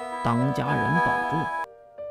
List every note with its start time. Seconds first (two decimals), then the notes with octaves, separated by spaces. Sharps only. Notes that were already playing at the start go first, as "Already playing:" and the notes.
Already playing: B3 E5
0.12 E4
0.40 B3
0.67 E4 G#5
0.94 B3
1.22 E4